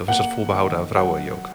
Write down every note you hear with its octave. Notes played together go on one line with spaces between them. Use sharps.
A#3 F#5
D#3
F#3 F#5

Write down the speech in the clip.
Of is dat voorbehouden aan vrouwen, Joka?